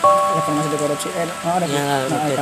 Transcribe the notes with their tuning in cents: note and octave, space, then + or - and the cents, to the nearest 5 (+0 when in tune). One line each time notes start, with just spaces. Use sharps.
D5 +0 G5 +0 C#6 +0